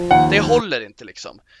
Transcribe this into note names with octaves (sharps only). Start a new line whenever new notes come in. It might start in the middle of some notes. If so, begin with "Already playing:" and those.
Already playing: F3
D#2 F#5